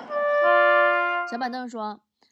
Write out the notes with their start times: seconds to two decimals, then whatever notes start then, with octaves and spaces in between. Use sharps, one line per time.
0.10 D5
0.44 F4